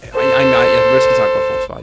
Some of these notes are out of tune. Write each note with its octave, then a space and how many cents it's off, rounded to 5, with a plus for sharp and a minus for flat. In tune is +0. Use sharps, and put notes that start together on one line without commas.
A4 +20 C5 +0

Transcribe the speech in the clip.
Ej, ej, ej, ja, Redskins har et godt forsvar.